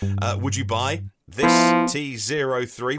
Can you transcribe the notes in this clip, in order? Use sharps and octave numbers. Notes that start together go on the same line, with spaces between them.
G2
F3 B3 E4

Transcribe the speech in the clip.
Uh, would you buy this T03?